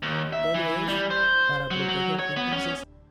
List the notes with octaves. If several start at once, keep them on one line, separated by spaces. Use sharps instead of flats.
D#2
E5
E3
G3
C5
F#3
F#3
C#5
B3
C#4